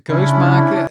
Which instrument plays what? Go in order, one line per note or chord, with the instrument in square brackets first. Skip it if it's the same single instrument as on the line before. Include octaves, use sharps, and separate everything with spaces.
[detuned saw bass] C#3 [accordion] C#4 E4 [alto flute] D4